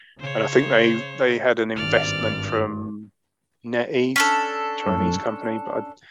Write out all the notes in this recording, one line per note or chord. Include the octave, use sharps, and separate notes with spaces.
C#3 C5 C#5
G#1 G2 D5 F6
C#4 D4 A4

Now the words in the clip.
and I think they they had an investment from NetEase, Chinese mm-hmm. company, but I